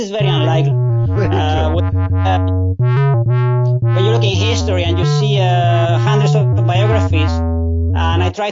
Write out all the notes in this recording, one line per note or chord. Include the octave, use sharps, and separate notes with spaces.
C#3
B2
C#3
B2
A#2
F#2
A#2
G2
F#2
E2
F#2
F#2
F#2
B2
C#3
A#2
A#2
B2
A#2
G2
F#2
E2
F#2
F#2
D3
C#3
B2
A#2
A#2
C#3
D3
B2
G2
A#2
A#2
F#2
F#2
E2
F#2
E2
F#2